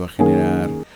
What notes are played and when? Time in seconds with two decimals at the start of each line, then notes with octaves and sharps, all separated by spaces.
0.19 D#3 A#3 C#4 G#4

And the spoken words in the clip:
va a generar